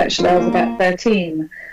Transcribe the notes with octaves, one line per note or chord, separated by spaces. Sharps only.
G3 F4
A#3
A#3